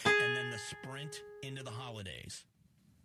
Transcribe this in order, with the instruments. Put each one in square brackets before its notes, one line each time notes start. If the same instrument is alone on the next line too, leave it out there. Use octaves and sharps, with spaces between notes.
[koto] G#4 A5